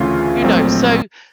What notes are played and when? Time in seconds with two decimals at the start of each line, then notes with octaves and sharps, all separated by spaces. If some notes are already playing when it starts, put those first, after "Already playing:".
Already playing: D2 C#3 E3 A3 C#4 F4
0.42 A#1 A#2 F#3 A3 C4